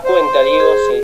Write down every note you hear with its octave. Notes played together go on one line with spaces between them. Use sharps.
C5
G#4